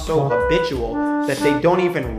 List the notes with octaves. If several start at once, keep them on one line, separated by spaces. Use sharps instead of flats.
C#3
B4
D4
D4
F4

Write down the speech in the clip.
so habitual that they don't even